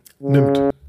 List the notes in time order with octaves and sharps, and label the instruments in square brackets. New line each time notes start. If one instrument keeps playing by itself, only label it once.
[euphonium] C#3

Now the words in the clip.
nimmt.